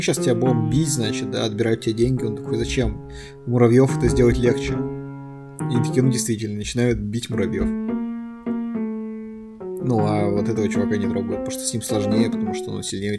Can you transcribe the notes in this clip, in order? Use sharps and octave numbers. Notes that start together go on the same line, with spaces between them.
F3
D#3
C3
C#3
C#3
D#3
C#3
C3
C#3
C3
C#3
D#3
D#3
F3
A3
A3
A3
A#3
A#3
A3
F#3
F3
D#3
F3
A3
A3
A#3
A#3
C4
C4
C4
A3
A#3
A3
F#4